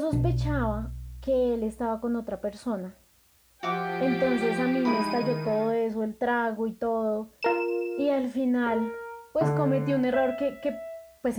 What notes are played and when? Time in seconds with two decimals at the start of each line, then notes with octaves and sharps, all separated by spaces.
0.13 B1 B2 D4
3.63 F3 F#4 G4 E5 G5 D6
4.85 G#3 D#4 E4 B5 D#7
5.21 D#3
7.43 F4 A#4 E7
8.66 A#4
9.41 D3
10.14 E5